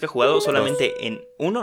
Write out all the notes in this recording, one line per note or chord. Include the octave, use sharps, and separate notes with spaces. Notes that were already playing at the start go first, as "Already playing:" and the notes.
G#4
G#4
D5
D5
B4